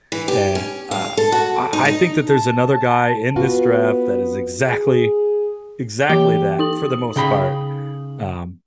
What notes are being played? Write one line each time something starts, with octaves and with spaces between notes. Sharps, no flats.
E3
G4
C#4
F5
A4
F#4
D#4
D#4
A5
B3 F4 F#4
G#4
E3 G4
D#4 D#6 F#7
C#3 G5 B5